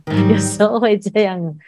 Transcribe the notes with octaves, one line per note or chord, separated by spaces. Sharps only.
G#2 D#3 F#3 G3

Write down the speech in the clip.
有时候会这样